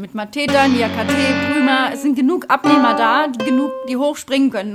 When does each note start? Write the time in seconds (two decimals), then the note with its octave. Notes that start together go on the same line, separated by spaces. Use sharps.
0.48 F#2 A#3 C#4
1.09 C#4 D4
2.64 C#4 D4 G4
3.40 C5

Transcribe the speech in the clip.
Mit Mateta, Niakate, Prümer. Es sind genug Abnehmer da, die genug, die hochspringen können.